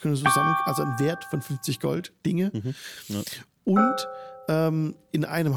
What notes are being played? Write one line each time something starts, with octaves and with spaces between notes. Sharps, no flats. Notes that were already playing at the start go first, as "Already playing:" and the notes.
G5 C#6 D6
G#4 C5 C#5 G5 E6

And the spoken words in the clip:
können wir zusammen, also ein Wert von 50 Gold, Dinge. Ja. Und ähm, in einem